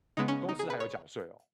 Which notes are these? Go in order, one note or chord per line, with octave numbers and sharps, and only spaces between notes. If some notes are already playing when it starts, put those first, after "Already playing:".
C#3 G#3 B3 D#4
C#4
D#4
G#4
B4
C#5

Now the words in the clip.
公司还有缴税哦。